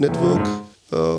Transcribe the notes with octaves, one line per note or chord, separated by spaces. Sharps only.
E2
C3
D3
F#2
G#2